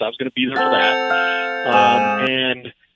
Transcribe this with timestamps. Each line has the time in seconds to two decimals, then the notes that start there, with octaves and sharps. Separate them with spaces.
0.56 C4 A4 F#5 A6
0.80 G6 C#7 F7
1.10 F5
1.72 G#2 G#5 D#6 E7